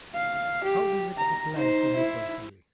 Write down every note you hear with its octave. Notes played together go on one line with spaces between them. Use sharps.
F5
G4
A#5
D#4 C5
E4